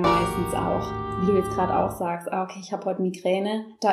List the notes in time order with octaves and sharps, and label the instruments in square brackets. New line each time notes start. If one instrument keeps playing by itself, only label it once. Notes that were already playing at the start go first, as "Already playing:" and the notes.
[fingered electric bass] G#1 D2 A2 [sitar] F#4 A#4 [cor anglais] G4 [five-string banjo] D5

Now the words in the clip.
meistens auch, wie du jetzt gerade auch sagst, ah, okay, ich habe heute Migräne, da